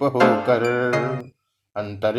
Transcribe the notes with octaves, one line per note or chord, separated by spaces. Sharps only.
A3 D4 G#4 A4 C5 F5
D7
C#3 D#5 C7